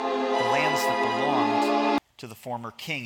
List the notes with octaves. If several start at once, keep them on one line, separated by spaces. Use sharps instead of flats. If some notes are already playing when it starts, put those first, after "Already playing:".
Already playing: A3 C4 F4 G#4
B5
B5
A3 D4 F4 G#4